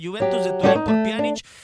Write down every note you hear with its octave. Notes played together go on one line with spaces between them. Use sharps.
F#3 G4
G3 F#4 G4 A4 C#5
D#4
A3
D4